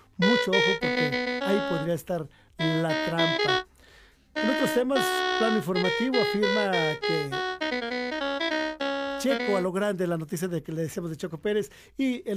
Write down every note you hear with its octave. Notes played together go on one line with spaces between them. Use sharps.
B4
A#4
B3
B3
B3
B3
C#4
E4
D#4
E4
G#4
F#4
D#4
F#4
G#4
A#4
G#4
B4
A#4
G#4
F#4
D#4
B3
A#3
B3
D#4
C#4
E4
D#4
C#4
A#3
B3